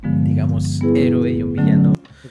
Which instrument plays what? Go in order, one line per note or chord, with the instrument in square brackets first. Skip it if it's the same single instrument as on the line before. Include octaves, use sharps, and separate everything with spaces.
[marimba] G2 D3 F3 G#3 B3
G3 B3 E4 G#4 B4
D3 F#3 A3 C#4